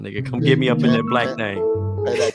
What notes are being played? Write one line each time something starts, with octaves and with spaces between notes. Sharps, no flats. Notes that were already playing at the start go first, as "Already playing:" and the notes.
C3
D#3
A#3
C#6
E6
E4
A4
G2
G#4
A4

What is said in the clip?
nigga, come get me up in that black thing. Pay that